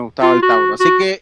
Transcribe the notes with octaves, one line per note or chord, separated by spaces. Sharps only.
F4
F#4
F#4